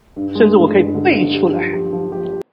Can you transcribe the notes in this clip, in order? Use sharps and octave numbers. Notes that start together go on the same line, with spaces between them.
G2
G#3
G2
G2
D3
G2
G4
F3
G4
F3
G4